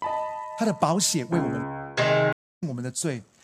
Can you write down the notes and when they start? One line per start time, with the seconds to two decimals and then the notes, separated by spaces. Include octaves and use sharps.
0.02 D#5 A5 B5
1.32 C#2
1.97 C3 D#3 G#3 F6 G#6 C7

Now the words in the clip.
他的保险为我们我们的罪。